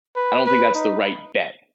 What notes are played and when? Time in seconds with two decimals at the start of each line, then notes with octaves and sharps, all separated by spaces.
0.16 B4
0.46 B4
0.75 D#4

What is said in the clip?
I don't think that's the right bet,